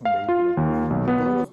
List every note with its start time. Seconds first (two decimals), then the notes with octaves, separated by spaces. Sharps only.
0.05 F5
0.29 F4
0.57 D#2
0.90 B1
1.08 B3